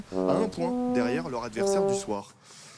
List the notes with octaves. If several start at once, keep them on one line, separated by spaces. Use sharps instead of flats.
F#2
B3
G3